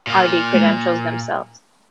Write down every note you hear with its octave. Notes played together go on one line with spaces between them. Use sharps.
A#2 F4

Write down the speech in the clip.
RD mm-hmm. credentials mm-hmm. themselves.